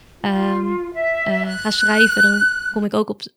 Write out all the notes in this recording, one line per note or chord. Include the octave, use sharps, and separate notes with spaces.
F4
E5
F#6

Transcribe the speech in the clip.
um, uh, ga schrijven, dan kom ik ook op,